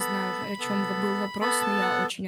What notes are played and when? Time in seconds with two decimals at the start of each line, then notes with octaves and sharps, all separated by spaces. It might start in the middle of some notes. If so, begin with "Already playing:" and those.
Already playing: B3 A4 B5
0.59 B3 A4
1.41 B3 A4 B5
1.61 A5
1.81 F#5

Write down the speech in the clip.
знаю, о чем был вопрос, но я очень